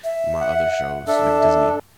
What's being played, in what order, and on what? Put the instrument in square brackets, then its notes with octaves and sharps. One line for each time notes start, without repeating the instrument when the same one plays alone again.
[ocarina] E5
[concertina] F#5
[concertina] D4 A4 [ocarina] E5